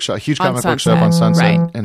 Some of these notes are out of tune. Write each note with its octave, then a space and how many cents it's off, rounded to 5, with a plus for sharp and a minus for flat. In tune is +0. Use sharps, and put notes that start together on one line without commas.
E3 +40